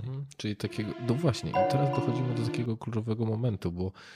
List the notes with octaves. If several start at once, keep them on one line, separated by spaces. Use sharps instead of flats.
E4 F4
D#3 D4 F4 C#5 F#5 B5
B5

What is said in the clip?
Mhm. Czyli takiego, no właśnie, i teraz dochodzimy do takiego kluczowego momentu, bo